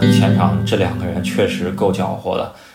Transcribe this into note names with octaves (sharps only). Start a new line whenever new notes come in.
A2 D3 F#3 G3 B3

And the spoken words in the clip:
前场这两个人确实够搅和的。